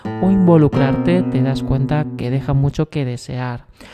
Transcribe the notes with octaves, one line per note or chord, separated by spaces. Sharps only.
A2
B2 C4 A#4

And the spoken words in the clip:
o involucrarte, te das cuenta que deja mucho que desear.